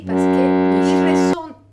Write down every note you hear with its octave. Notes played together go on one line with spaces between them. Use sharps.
F#2